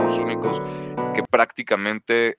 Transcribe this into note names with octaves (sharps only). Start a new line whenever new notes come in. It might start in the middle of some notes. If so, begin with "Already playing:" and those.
Already playing: A#2 F3 A3 C4 D#4
D3 F#3 B3
B2 F#3 B3 D4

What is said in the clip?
los únicos que prácticamente